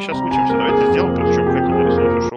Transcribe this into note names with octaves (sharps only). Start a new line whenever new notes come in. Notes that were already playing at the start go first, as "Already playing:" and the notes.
Already playing: G3
C3 A#5
C3 G#5
A#3 A#4
C3 G#4
F2
A#3
G#4
F3
C3 G4
F2
G#4
A#3
A#4
F3